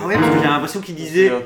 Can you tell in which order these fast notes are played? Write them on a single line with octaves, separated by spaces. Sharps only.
G#2 E3 A#3 D3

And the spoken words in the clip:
Ah ouais, parce que j'ai l'impression qu'il disait.